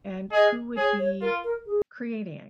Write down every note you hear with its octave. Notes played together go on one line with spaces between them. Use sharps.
G#4 D#5
G#4 C#5
C#5
F4 A#4
A#4
G#4